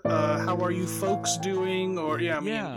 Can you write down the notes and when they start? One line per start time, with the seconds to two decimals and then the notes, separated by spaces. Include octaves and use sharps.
0.05 A2 E3 D5
1.06 F5
1.23 F5
1.40 G5
1.57 A5
2.08 A#2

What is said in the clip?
Uh, how are you folks doing? Or yeah, I mean, Yeah.